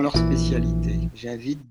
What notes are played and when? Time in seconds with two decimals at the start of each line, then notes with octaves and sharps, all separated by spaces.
0.14 A#1 E3